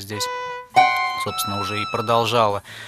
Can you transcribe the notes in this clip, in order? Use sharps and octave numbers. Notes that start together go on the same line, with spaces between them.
B4
F#5 G5 C6
E6